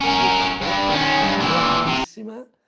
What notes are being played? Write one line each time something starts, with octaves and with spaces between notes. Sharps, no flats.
C#4 A#4
G2
D#3 C#4
G2
A#2 E3
C3